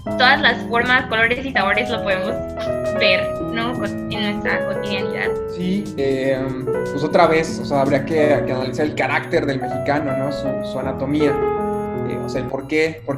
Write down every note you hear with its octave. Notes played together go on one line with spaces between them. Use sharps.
G#2 E5
F#3
E2
E2
G#3 F#5
D#5
E3 C#5
C#5
E2 E5
E5
B2 D#5
D#5
C#5
F#2 D#5
E3
A2
G#3
B4
C#3 C#5
B4
G#3 B4
A4
F#2 A4
D#3
B2
B2
A4
F#3 B4
F#3
A2
A2
D#5
B2 C#5
B2
B2
B2
F#5
F#2 E5
E5
G#3 E5
C#5
G#3 D#5
E2
E2 A4
G#4
G#4
G#3
B2
G#3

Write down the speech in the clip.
todas las formas, colores y sabores lo podemos ver, ¿no? En nuestra cotidianidad. Sí, eh, pues otra vez, o sea, habría que, analizar el carácter del mexicano, ¿no? Su, anatomía. Eh, o sea, el por qué,